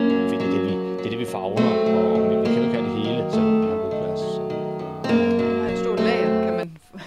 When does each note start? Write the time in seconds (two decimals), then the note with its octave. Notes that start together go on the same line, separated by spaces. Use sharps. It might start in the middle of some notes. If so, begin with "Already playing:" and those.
Already playing: F#2 A#3 C#4
0.10 F#3
0.40 F#3
0.68 F#3
0.98 F#3
1.28 F#3
1.56 F#3 A3 C4
1.86 F#3
2.15 D#3
2.45 D#3 A#3
2.74 F#3
3.04 D#3
3.33 F#2 A3
3.62 F#2
3.91 D#3
4.22 F#3
4.50 D#3
4.79 F#2
5.04 C4
5.09 F#2 A#3
5.39 F#3
5.68 F#3
5.97 F#2 A3 C4
6.26 F#2